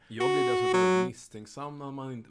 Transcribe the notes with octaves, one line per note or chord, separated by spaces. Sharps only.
F#4
F#3